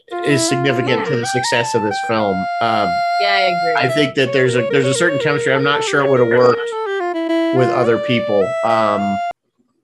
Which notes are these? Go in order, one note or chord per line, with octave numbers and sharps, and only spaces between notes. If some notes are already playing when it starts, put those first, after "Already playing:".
F4
E4
F4
F4
A4
A#4
G5
A#5
A5
G5
F5
E5
C#5
A#4
C#5
A#4
C#5
A#4
C#5
A#4
A4
A#4
A4
G4
C#5
A#4
A4
G4
F4
E4
E4
F4
D5
E5
E5
F5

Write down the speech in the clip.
is significant to the success of this film. Um, Yeah, I agree. I think that there's a there's a certain chemistry. I'm not sure it would have worked with other people. Um,